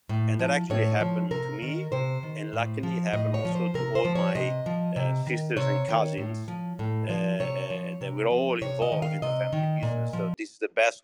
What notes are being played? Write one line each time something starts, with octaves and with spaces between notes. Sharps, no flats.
A2
F3
A2 C#5
F3
C3 A#4
D#3
C3 C5
D#3
A2
F3
A2 D#5
C#5
F3
C5
C3 A#4
C5
F3
C#5
C3 D#5
F3
C3
D#3
C3 C#5
D#3
A2
F3
A2
F3
C3 C#5
F3
C3
F3
C3 C#5
D#5
D#3
F5
C3 D#5
D#3
A#2
F3